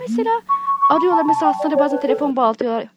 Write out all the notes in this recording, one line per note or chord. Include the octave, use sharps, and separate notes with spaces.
C#6
C#6
C#6
B5
A5
A5
G5
D5
C#5
B4
A4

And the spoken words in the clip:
mesela arıyorlar mesela hastaneye bazen telefon bağlatıyorlar.